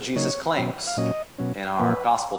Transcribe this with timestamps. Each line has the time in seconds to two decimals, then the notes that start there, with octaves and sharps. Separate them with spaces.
0.16 C#3 F#3 A#3 D#4 C#5
0.56 B2 F#3 C#4
0.87 F5
0.97 A#2 F#3 C#4 D#5
1.38 B2 F#3 C#4
1.79 A#2 F3 A#3 B4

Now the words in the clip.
Jesus claims in our gospel